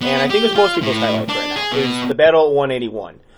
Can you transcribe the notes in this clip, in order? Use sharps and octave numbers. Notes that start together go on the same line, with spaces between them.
B3
G4
F4
A2
D4
G#4
B2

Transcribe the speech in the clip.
And I think it's most people's highlights right now is the battle at 181.